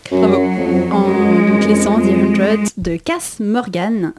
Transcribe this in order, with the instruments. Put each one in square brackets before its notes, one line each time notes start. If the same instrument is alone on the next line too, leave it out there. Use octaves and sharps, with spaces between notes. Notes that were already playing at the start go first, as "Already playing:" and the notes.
[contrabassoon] F#2 [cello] F#3
[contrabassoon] F2
[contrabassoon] F#2 [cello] G#3
[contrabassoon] F#2
F2
F2
[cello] G#3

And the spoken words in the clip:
Bravo. En, donc l'essence, The Hundred de Cass Morgan.